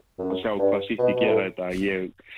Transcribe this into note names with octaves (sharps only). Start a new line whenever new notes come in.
F#2
G2
B2
B2
A2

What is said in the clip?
að sjá hvað sitt í gera þetta ég,